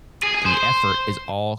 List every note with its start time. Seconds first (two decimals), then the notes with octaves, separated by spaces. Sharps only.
0.23 G#4
0.35 G#4
0.46 C5